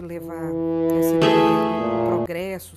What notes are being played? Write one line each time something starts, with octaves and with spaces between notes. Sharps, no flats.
E3
A3 G#4 E5
A#2